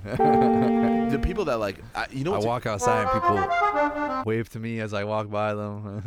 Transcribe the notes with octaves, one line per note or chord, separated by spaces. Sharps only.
A#3 G4 A4 G5
B3
C4
F4
G4
F5
G#4
D4
D4
C4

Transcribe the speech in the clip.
the people that like, I, you know, I walk outside and people wave to me as I walk by them.